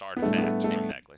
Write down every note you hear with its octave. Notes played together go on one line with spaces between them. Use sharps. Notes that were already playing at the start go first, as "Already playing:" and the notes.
B3
A2 G3 A3 D4
B3
A3
A3